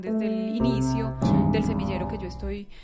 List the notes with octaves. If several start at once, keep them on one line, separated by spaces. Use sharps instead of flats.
A3
B1 C3
G#1 E2 G2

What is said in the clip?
desde el inicio del semillero que yo estoy